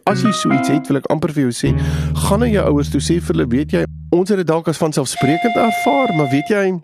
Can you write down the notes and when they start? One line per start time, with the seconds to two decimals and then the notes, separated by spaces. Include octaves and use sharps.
0.07 C3 F#3
0.25 D#5
0.50 C4 E4 F5
1.66 D#2 C#3
5.16 F5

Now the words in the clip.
As jy so iets het, wil ek amper vir jou sê, gaan na jou ouers toe sê vir hulle, weet jy, ons het dit dalk as vanselfsprekend ervaar, maar weet jy,